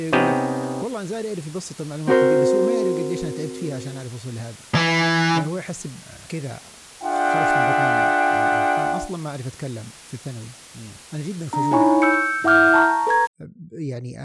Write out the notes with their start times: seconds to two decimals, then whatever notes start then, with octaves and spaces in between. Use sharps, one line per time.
0.13 C3 B3 C#4 D#4 G4
2.07 C4 F#4 A#4 C5
4.75 E3
7.03 D4 F4 G#4 E5 F#5 G5
11.53 D4 A#5
11.71 D#4 E4 C#5 G#5 B5 C#6
12.02 E6 G6 C#7
12.44 E4 E5 F#5 D6 F6 G6
12.74 A5 A#5 C#6
13.07 A4 B4 A#5 G#6